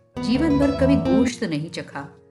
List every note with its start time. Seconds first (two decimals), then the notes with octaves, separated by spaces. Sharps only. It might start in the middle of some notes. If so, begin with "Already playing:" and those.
0.17 B3
0.35 D2
0.50 B4
0.62 E5
0.78 E2
1.05 C4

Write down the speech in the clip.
जीवन भर कभी गोश्त नहीं चखा।